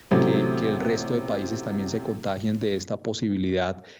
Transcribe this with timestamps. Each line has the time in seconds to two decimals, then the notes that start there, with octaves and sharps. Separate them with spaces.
0.11 A1 C3 F#3 A3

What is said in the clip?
que, que, el resto de países también se contagien de esta posibilidad